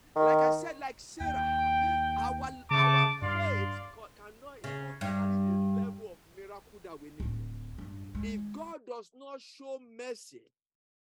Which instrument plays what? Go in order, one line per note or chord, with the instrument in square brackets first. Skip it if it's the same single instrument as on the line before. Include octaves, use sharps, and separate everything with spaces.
[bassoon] D#3
[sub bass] D#2 [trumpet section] G5
[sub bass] C#3 [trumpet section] A3 A5 D6
[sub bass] G2 [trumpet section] D5 F5 C6
[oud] C#3
G2
[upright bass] D1
G2
G#3